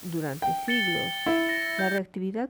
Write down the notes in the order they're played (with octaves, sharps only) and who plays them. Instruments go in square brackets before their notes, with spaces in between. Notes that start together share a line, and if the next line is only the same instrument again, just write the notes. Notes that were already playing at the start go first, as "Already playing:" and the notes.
[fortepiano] G5
[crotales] A6 C#7 G7
[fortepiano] E4
[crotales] A#6
G6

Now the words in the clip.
durante siglos. La reactividad